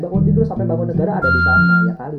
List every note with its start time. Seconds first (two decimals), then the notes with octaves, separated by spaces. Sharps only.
0.14 F1 D#3 G3
0.56 A#2
0.94 D3 E3 F#3
1.22 F2 F6
1.56 F3